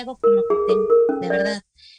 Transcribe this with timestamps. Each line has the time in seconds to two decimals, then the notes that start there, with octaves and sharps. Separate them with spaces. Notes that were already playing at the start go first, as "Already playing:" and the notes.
0.24 A#4
0.50 G#4
0.69 A4
0.90 A#4
1.09 C#4
1.30 D5